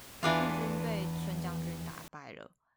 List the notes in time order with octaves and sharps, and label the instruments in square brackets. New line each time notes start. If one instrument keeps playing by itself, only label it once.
[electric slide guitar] E2 B3 [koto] E3 D4 F4